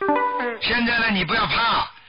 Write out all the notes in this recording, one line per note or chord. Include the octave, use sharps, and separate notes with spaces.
G4
D4
B4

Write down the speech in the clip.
嗯。现在呢，你不要怕。